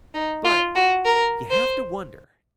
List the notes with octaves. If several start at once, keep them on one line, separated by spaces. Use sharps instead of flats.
D#4
F4
F#4
A#4
C5